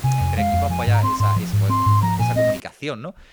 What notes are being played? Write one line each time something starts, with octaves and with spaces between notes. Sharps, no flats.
C3 G#5
F2
G#3 F5
F2
F3 G#5
G#2
A#5
C4 C6
G#2 C6
F3
G#2
C4 C6
G#2
F3 A#5
A#2 G#5
C4 D#5